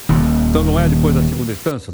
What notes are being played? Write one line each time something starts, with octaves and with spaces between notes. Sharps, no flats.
D#1 D#2